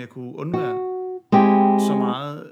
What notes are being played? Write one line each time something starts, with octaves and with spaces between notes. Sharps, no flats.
F#4
G#3 C4 E4 G4